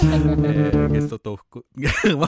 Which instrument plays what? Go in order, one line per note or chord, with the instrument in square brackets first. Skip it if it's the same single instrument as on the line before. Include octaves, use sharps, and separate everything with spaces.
[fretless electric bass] D2 D#3
D3
D3
D3
D2 D3
D3